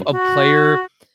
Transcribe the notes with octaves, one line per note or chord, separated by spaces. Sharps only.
F#4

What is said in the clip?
if a player